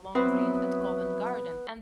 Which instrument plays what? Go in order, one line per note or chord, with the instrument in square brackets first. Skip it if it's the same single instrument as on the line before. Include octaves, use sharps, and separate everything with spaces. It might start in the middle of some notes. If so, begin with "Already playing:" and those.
[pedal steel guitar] F#3 E4 [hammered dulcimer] B3 [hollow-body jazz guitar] C4 [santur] B4